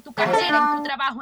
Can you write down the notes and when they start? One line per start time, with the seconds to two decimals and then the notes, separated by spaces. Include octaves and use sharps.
0.18 G#3
0.25 F3
0.33 A4
0.41 F4
0.49 D4